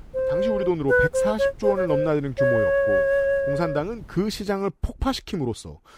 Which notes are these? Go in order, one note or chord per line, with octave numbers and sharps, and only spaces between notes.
C5
B4
C5
C#5
C5
C#5
C5
C#5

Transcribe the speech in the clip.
당시 우리 돈으로 140조 원을 넘나드는 규모였고 공산당은 그 시장을 폭파시킴으로써